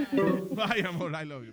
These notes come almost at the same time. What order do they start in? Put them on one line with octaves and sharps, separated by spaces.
G3 E3 F#3